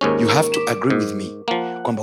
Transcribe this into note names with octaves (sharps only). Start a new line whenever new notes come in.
D#2 G#2 C#4 A#4 C#6
D6 B6 E7
G#2
F3 A#3 F#5